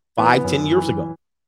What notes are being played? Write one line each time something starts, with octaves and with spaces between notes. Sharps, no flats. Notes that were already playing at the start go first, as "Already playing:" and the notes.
E3 B3
F#2
E3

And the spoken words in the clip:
five, ten years ago.